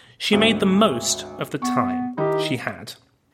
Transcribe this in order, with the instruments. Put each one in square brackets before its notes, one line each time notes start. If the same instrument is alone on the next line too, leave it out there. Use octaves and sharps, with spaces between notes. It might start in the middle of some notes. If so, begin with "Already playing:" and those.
[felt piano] G#1 D2
[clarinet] B3 [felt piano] C#6
[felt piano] D#3 D#4 E4 [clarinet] G4